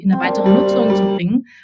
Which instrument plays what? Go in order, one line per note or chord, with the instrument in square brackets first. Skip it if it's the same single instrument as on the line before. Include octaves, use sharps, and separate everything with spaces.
[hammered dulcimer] C4
[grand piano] A#3 [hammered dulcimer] D4
[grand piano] G3
A#3
G3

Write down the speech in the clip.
in eine weitere Nutzung zu bringen,